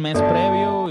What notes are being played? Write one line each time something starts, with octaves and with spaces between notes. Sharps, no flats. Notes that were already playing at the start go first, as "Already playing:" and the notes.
G1 F4 A4 D5 A5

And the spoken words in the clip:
mes previo